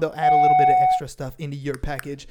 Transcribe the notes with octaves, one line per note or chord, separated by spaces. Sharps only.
F#5